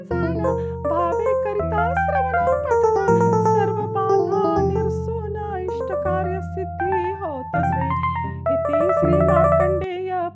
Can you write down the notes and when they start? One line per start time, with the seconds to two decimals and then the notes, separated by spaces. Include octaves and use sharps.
0.11 E2 C3 F3 F4
0.23 E4
0.35 E4
0.44 C5
0.48 A#4
0.85 D5
0.99 C5
1.12 A#4
1.26 C5
1.59 E2 E3 E5
1.78 F5
1.97 G5
2.15 G5
2.34 F5
2.47 C5
2.52 D5
2.71 A#4
2.84 A4
2.96 G4
3.08 A2 F3 A#4
3.20 A#4
3.33 A4
3.45 A4
4.09 G4
4.19 F4
4.32 G4
4.44 E4
4.56 E2 C3 F3 G4
4.76 A4
5.68 A#4
5.80 C5
5.93 D5
6.05 F2 E3 D5
6.24 F5
6.80 G5
6.92 A5
7.04 A5
7.54 F2 C3 E3 F5
7.63 G5
7.72 A5
7.81 A#5
7.90 C6
8.03 C6
8.16 A#5
8.46 E5
8.65 D5
8.73 E5
8.80 D5
8.89 E5
8.97 D5
9.02 E2 D3 F3 E5
9.13 D5
9.20 E5
9.28 D5
9.36 E5
9.44 D5
9.52 E5
9.60 D5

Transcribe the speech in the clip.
जाण भावे करिता श्रवण पठना सर्व बाधा निरसून इष्ट कार्य सिद्धी होतसे. इति श्री मार्कंडेय